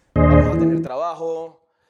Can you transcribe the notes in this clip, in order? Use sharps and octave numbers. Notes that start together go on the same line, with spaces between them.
D#2 A#2 D4 G#4 C5 D#5
E3